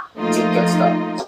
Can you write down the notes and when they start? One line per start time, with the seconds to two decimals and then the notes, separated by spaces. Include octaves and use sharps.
0.17 F3 A3 A#3 D#4 F4 D#5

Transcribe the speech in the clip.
ずっとやってた